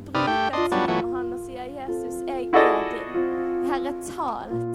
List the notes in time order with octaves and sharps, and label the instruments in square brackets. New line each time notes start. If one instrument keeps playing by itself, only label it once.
[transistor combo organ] C3 B4 D5 D#6 F6
A3 G4 G5
D4 D#5 C6
F#3 G3 B3 D4
E3 F#3 A3 B3
[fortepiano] E4 F#4 G#4 A4 D5 D#5